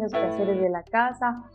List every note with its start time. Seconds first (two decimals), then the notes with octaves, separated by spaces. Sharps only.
0.13 A2 A3 E4 B4